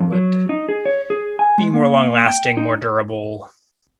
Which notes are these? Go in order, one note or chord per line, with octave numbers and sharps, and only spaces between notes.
F2
F#3
D#4
G#4
C#5
G#4
G#5
G#3
A#3
G5
D#4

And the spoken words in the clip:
would be more long lasting, more durable,